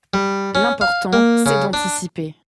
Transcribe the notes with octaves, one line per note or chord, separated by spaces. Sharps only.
G3
C#4
F5
A#3
C#3
D4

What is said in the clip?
L'important, c'est d'anticiper.